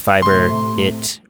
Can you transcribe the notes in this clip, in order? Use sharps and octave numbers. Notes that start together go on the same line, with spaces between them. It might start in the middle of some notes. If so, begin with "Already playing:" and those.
A2 C3 A3 C6